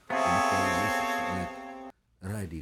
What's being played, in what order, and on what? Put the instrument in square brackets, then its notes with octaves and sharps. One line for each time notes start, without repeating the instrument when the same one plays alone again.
[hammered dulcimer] C3 [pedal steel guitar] B3 G#4 [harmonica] C4 A4 C#5 [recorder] F5